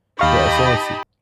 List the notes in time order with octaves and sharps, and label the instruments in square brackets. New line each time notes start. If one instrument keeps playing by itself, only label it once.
[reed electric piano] D#2 F5 C#6 [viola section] D#4 A5 B5 [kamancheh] G4 D#5